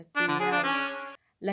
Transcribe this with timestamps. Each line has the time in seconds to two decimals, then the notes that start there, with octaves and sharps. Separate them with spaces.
0.16 D4
0.28 D3
0.40 G#4
0.52 D4
0.64 C#4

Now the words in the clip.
actividades. La